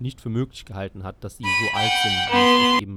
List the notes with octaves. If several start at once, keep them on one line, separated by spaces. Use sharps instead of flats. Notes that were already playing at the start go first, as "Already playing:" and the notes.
B5 D#7
F#5 G5
B3 C6